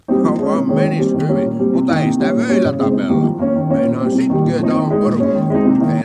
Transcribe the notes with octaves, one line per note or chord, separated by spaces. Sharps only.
G3 C4 D#4
F3
G#3 C#4
C3
D#3 G#3 C#4
D#3
G3 C4
D#3
G3 A#3 C#4
A#2
G3 C4
C3
D#3 A#3 D#4
C3
G3 A#3 C#4
A#2
G3 C#4
C#3
G#3 C4 D#4
C3
D#3 G3 A#3
F3
A#3 C#4
D#3
A#3 C#4
A#2
G3 C4
C3
D#3 G3
A#2
F3 C4 D#4
D#3
G#3 D#4
A#2
G#3 C#4
D#3
G#3 C4 D#4
C3
D#3 A#3 D#4